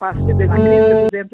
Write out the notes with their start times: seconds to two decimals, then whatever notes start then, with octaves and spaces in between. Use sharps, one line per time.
0.13 F#1
0.52 A3